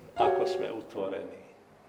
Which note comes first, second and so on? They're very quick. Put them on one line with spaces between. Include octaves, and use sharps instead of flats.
F5 F#4 C#5 G4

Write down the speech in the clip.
ako sme utvorení.